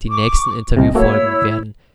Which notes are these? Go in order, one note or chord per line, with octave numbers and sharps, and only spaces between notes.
C#6 D6
C2 C3 D#5
A3 A#3 E4 F#4 C#5 E6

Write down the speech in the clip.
Die nächsten Interviewfolgen werden